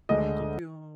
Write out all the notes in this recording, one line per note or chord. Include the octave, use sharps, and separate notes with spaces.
D2 D3 G#3 D#5